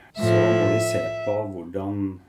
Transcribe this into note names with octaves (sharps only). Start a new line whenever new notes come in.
A2 F3 E5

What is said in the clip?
Så må vi se på hvordan